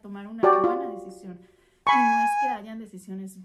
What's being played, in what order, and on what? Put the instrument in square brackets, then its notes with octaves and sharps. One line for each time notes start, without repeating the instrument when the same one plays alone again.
[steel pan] F#4 G4 D5
F4
[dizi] G#5 [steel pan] B5 C#6